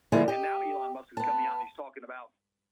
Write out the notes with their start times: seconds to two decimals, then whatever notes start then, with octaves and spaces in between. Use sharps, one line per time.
0.12 D3 F3 G3 A#3 E4 G#4
0.28 G4 D#5
1.17 B3 A5